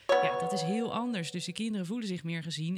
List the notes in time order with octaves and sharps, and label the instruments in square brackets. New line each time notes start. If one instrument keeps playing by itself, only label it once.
[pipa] B3 C#5